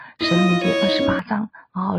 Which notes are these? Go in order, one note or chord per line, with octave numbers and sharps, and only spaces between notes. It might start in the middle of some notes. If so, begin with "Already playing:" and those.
E4 D#5
F4
F4
E4 C#5
D#4
C#4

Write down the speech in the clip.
《神明记》二十八章啊？